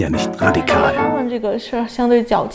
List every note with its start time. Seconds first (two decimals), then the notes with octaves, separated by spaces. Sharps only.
0.13 A1 A2 F#3
0.41 G#1 F#2 D3 E5
0.70 E1 D2 C#3 F#3 D5
0.83 C#5
0.98 A1 A2 E3 B3 A4